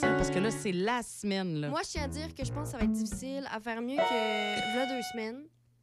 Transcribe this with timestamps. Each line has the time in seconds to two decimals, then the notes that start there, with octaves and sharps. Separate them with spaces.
0.03 D3 C#4 F#4 F#6 B6
1.96 E2
2.42 A#1
2.81 A3
3.12 F#3
3.98 A#4 E5 F#5